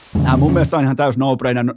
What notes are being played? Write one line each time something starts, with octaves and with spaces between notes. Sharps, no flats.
E2 C#3 G#3
B3
C#4